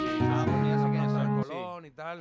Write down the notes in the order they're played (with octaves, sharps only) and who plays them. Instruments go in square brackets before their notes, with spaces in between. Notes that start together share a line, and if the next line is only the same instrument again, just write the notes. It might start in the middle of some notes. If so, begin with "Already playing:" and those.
Already playing: [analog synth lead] D#4
[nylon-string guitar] B2
[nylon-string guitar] C#3 [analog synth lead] G#3